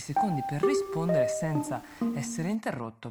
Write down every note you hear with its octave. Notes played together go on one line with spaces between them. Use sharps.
G5
G4
D#5
D4
A#3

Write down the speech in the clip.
secondi per rispondere senza essere interrotto,